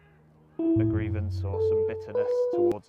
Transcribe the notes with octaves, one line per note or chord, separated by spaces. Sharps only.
E4
A2
F#2
A4
B4
F4